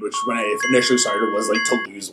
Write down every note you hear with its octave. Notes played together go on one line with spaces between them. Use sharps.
C#6
G#6 C7 F#7
C#6
G#6 C7 F#7